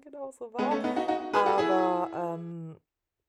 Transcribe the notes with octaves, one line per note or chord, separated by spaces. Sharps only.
G#3 B3
A3 C#4
B3 D#4
D#4 F#4
D#4 F#4
G#4 B4
F#4 A4
E4 G#4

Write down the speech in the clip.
genau so war. Aber ähm,